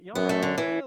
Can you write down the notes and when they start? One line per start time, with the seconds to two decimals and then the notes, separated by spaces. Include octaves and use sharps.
0.15 F#2 B3
0.29 A3
0.43 D3
0.58 E3